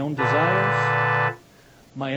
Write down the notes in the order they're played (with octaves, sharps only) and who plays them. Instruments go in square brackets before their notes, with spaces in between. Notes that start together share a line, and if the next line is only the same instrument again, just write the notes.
[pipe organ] A#2 D3 B4 A5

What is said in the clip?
own desires, my